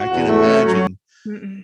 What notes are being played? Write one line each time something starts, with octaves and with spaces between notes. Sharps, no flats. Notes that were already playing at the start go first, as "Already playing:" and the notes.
Already playing: F#4
E2
A3
C#4
F#3